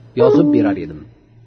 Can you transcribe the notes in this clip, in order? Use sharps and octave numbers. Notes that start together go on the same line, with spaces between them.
A#4
G#4
D4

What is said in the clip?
yozib berar edim.